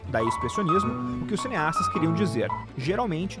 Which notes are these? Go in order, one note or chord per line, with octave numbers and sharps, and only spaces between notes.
C#6
B5
C#6
C#6
D#6
B2 C#6
C#6
E6
D#6
A2 E3 C#6
B5